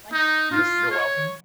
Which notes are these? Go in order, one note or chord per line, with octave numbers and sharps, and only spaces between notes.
D#4
F4
C#5